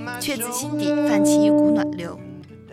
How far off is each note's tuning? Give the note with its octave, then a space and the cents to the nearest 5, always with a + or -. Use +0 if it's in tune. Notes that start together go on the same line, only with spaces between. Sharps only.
D4 +25